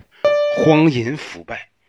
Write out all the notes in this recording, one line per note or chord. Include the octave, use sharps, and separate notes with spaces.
D5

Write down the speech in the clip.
荒淫腐败、